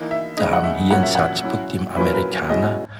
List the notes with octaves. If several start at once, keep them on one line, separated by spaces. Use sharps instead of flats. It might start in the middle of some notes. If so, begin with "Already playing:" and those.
Already playing: E3 A#3 D#4
E5
C#3 G#3 D#4 D#5
F#5
E5
A#2 F#3 A#3 C#4 F#5
E5
F#5
F#3 C#4 E4
A#2 F#3 C#4 E4 B4
A#4
B4
B2 G#3 C#4 E4 D#5